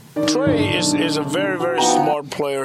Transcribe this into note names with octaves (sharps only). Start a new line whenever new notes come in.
D#3 D5
B1 D3
F#4
F3 B3 C4 D#4 F#4 B4 G5 A#5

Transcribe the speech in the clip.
Trey is, is a very, very smart player.